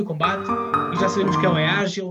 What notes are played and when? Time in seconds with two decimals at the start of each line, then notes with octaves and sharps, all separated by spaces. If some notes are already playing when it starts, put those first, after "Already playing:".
0.23 G3 D#6
0.48 A#3 D6
0.73 D3 D#6
0.97 A#3 C6
1.23 D#3 C6
1.35 D6
1.47 A#3